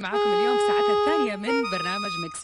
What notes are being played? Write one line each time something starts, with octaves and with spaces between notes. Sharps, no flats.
G#4
A#4
D#6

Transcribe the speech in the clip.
معاكم اليوم في ساعتنا الثانية من برنامج Mix